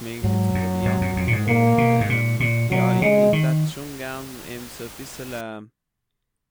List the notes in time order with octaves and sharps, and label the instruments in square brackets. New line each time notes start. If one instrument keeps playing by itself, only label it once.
[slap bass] G#2 [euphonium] F#3
[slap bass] F#2
G#2
F#2
F2
A#2
G#2
[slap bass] A#2 [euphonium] A#3
[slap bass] B2
G#2
A#2
A#2
[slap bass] B2 [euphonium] F#3
[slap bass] C#3 [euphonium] G#3
[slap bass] D#3